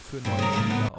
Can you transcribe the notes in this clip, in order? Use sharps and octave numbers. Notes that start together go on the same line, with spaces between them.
G2 C4
C#3 A#4
A2 C#3
B3